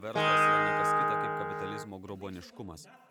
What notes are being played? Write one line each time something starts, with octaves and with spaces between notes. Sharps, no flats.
D#3 G#3